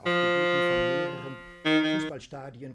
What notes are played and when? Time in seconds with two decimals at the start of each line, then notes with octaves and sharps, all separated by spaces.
0.06 F3
1.65 D#3
1.84 D#3